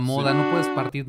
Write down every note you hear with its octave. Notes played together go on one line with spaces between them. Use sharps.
D4 F#4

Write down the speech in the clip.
moda, no puedes partir